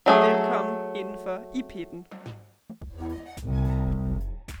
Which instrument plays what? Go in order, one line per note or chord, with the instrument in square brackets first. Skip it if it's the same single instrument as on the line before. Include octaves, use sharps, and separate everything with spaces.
[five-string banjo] F#3 A3 G#4
[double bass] C2